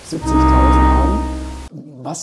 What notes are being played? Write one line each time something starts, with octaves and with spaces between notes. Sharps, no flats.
C2 D#4